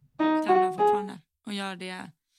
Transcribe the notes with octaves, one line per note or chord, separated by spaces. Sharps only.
D#4
F#4
G#4